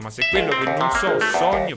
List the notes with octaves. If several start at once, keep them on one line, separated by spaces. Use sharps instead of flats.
E5
C#2
C4
D#2
C3
A#3
G#1
A3
E2
D#2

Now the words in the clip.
ma se quello che non so sogno,